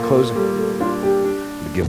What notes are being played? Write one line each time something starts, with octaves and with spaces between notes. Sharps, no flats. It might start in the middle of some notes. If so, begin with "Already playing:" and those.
Already playing: A#2 A4
G3 A3
A3
D4 F4
G4
D4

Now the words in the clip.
close. To give